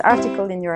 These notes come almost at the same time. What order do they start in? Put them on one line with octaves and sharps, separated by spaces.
C4 G3 E4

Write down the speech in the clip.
article in your